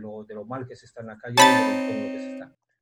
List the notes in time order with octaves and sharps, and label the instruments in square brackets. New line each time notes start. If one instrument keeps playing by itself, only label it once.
[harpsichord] C4 D#4 C#5 [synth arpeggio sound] A5 B5 A6